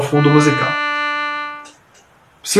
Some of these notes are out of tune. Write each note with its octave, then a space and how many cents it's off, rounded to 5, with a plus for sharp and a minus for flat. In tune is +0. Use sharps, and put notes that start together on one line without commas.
D4 +5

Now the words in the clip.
fundo musical. Se